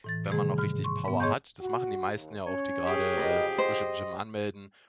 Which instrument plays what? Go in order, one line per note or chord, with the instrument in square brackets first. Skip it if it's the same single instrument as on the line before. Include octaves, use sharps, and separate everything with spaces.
[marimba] A2 E3 A6
C3 D#3 G3 A3 G#4
G#2 F6
C6 C#6
G#2 B3
G#4 C#5 D#5 C6 C#6 G6
[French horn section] F#4
D#2
[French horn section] C#4 [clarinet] C#5
[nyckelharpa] G4 G#4
[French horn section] C#3 F3 F#4 [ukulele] A#4 B4 D#5
[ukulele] C5 [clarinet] D#5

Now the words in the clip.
wenn man noch richtig Power hat. Das machen die meisten ja auch, die gerade äh, sich frisch im Gym anmelden.